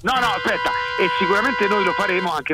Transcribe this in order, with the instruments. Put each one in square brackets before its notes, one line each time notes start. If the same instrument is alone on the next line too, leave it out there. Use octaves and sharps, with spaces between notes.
[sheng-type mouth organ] B4 B5 C6 F6 G6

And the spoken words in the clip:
no, no, aspetta, e sicuramente noi lo faremo anche